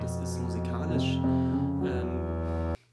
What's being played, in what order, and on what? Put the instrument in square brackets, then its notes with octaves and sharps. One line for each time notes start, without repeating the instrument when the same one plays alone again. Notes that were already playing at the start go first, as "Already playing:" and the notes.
Already playing: [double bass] F2 [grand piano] B2
[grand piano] B2
C3
C3
C#3
[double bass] E2 [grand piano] F#3